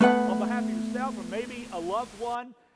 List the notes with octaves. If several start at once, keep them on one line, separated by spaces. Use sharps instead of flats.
A3 B3 B4 F#5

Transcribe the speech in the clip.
on behalf of yourself or maybe a loved one.